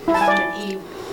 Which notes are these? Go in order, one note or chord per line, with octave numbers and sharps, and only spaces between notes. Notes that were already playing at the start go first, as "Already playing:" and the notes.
E4
A5
G#5
D5